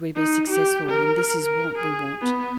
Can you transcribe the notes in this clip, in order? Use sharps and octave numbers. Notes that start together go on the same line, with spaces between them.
D#4
G4
A#4
A#4
G#4
B3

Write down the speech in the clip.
we be successful, and this is what we want